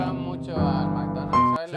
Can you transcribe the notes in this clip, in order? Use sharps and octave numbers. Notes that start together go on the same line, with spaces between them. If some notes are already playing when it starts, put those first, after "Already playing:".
Already playing: E2 C3 D#3
G1 G2 E3
B2 C6